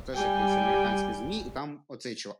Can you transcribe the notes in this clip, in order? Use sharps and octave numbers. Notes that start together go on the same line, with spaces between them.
G3 G5 G#5